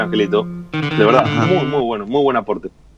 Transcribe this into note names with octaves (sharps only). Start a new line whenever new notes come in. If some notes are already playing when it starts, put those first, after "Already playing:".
Already playing: F3
D#3
D3
D#3
D3
D3
D3